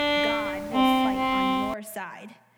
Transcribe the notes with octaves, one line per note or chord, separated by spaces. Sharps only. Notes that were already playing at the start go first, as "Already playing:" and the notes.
Already playing: D4
C4
C4